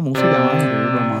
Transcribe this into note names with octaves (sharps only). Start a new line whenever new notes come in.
C3 D5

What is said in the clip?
música, mano. Sí, vamos a